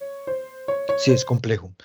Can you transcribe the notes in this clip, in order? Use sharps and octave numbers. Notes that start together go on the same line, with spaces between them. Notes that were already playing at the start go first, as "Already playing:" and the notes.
Already playing: C#5
C5
C#5
C#5
C5